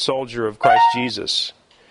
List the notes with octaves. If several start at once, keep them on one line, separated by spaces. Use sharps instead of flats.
F5
F#5
A#5